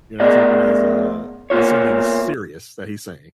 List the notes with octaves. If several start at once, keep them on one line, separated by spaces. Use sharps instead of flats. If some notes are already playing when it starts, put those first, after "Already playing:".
A3 B3 G#4 A#4 D5 D#5
A#3 B3 F4 C#5